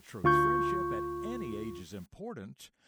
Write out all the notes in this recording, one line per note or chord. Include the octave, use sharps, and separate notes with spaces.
D2 F4 C#6 G6